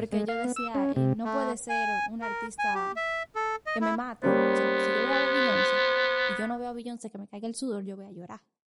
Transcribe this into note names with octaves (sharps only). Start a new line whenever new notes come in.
G#3
F5
B3
E6
C#4
C3
A3
G#5
A#4
G#5
G4
E5
A4
D#5
E4
G3 A#3 B3 C#4 C5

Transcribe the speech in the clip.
Porque yo decía, eh, no puede ser un artista que me mate. O sea, si yo voy a ver Beyoncé y yo no veo a Beyoncé que me caiga el sudor, yo voy a llorar.